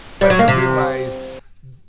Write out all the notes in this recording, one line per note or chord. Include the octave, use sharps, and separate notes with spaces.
G3
F#3
A#3
C3